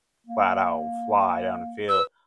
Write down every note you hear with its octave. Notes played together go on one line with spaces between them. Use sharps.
A#3
B4 E6